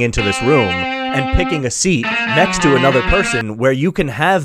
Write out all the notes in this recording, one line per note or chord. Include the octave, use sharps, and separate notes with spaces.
C4
A3
A#3
A3
F#3
F3
F3
F#3
A#3
A#3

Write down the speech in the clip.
into this room and picking a seat next to another person where you can have